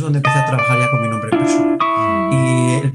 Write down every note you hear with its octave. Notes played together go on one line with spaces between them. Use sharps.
D#5 A5
D5
D4 E4 F4
E4 C#6 D#6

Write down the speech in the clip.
donde empecé a trabajar ya con mi nombre personal. Y el